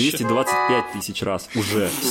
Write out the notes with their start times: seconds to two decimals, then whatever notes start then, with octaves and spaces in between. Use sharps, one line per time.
0.23 G#4 C5
0.46 F#4 D5 G#5 B5 D#6